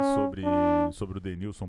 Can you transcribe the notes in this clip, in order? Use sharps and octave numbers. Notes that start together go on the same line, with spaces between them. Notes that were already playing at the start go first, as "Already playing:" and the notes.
Already playing: C#4
D4